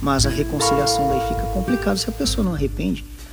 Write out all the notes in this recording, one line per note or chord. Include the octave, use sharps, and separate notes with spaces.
A4 A#4 F5 B5 C#6 F6